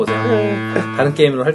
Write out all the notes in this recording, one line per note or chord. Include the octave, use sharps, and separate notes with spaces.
A2